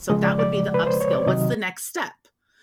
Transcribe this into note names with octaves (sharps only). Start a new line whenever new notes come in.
C#3 F3 G#3 D#5
D5
D5
B4
C5
C#5
D5
C3 D#3 F#3 D#5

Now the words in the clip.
So that would be the upskill. What's the next step?